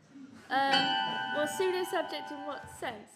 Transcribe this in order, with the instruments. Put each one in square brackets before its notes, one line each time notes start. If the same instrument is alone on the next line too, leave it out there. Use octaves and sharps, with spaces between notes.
[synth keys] G5 A5 B5 F#6 G6